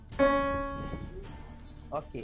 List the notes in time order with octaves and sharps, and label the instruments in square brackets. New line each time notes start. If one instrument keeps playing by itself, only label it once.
[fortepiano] C#4